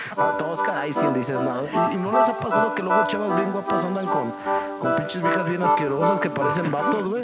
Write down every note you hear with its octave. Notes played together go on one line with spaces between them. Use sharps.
G3 D4 B4
G3 D4 B4
G3 B3 E4
G3 B3 E4
A3 G4 E5
A3 G4 E5
D4 B4 E5
D4 B4 E5
B3 E4 G4
B3 E4 G4
G3 D4 G4
G3 D4 G4
G3 E4 B4 E5
G3 E4 B4 E5
G3 D4 A4
G3 D4 A4
G3 D4 B4 D5
G3 D4 B4 D5